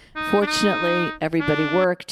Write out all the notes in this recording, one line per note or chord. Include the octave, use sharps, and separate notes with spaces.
D#4
D4
D#4
D4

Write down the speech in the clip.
Fortunately, everybody worked.